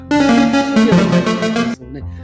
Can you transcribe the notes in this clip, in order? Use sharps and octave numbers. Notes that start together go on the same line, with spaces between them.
D4
C#4
A#3
C#4
C#4
A3
F3
G3
F3
A3
A3
A#3